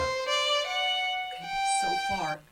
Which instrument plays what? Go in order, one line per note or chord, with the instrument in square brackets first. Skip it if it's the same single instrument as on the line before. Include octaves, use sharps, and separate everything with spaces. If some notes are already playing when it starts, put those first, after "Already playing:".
Already playing: [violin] C5
D5
F#5
G5